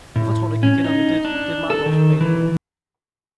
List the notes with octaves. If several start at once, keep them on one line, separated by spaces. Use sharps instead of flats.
A2
C#4
D#4
D4
A4
D#3
E3